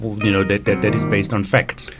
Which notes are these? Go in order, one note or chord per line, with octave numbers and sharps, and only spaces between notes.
A#4 D#5
F#3 C4 C#4
G#1 A#2 D#3 G3 A#3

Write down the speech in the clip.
You know that that, that is based on fact.